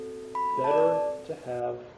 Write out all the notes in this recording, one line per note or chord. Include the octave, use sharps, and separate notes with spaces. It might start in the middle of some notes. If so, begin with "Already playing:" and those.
Already playing: C4 F#4 A4
B5
A5
D5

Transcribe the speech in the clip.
Better to have